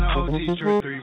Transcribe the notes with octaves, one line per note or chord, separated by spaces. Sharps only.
C#3
C#3
D#3
F3
G#3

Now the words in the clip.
the OT trip Three